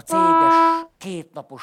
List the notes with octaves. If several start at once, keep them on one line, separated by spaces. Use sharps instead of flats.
E4